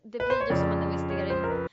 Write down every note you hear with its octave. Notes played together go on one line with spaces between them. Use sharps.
B4
C5
C#5
F2 C#3 F3 D5
C#5
C5
A#4
B4